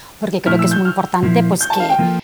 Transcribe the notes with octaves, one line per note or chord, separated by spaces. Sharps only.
A#2 F3 A3 E4 F6
E6
G6
F6
A#2 F3 A#3 E4
G6
A5
F5
G5
F3 A#3 F4 A4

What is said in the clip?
porque creo que es muy importante pues, que